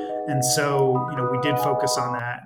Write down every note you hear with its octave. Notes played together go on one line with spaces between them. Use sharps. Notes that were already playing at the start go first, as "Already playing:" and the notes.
Already playing: D#4 G#4 B4 F#5
D#5
F#5
D#5
F#5
B5 D#6
F#6
F#4 B4 B5 D#6
F#5
D#5
F#5
D#5 G#5
F#5 B5
B5
G#5 C#6